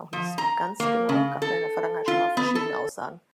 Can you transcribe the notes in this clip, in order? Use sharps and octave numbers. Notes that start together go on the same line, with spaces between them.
F3
A#5
A#3
C#3
A4
F4
B3
A4